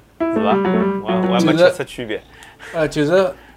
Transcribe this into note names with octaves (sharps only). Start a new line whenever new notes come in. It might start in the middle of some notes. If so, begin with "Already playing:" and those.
E4
A3
G3
F#3
A3
G3
F#3
F#3
E3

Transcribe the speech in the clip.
是伐？我我我还没就是吃出区别。呃，就是